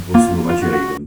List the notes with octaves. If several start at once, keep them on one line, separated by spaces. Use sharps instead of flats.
A#3 F4
F4
F#4
F#4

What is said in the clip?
posluhovači Raven